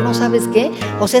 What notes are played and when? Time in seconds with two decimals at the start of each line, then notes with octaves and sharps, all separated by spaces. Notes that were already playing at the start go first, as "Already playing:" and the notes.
Already playing: A#2
0.81 G#2